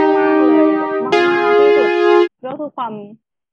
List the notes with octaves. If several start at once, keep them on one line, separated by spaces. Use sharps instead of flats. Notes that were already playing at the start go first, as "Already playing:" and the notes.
Already playing: D#4 G4
F4 G#4